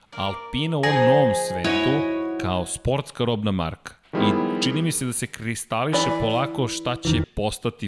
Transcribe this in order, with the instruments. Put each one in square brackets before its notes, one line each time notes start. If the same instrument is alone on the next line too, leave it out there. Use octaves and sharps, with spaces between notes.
[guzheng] A#3 A#4 D5
[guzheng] F3 D#4 [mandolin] G#4 [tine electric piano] G#5 A#6
[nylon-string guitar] E4 [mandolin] F#4 C#5 D#5
[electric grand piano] D#3 F3 G3 G#3 B3 E4
[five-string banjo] E3 D5
[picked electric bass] F2 D#3 E3